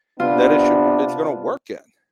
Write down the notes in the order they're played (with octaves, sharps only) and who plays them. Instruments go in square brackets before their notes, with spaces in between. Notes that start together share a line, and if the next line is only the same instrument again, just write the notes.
[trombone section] C3 B3 D4 [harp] F4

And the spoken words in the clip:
that it should it's going to work in.